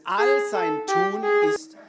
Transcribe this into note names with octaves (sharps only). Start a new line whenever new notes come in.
G#4
A4
G4
G#4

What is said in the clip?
all sein Tun ist